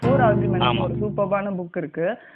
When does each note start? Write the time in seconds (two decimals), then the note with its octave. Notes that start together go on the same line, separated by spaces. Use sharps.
0.02 D2 B2 F3 G#3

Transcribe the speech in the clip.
For arguments. ஒரு சூப்பர்பான புக் இருக்கு.